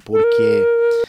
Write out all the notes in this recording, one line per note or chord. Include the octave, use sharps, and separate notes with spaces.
A4
A#4